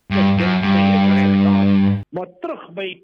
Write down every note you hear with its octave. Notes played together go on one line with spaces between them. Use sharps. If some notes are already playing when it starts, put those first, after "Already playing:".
G2
F#2
G2